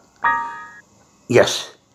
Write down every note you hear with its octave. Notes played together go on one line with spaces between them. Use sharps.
A#5 D6 D#6 G#6 A#6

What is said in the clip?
Yes,